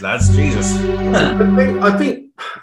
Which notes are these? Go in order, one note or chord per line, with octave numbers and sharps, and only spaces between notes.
G1 G3 F#4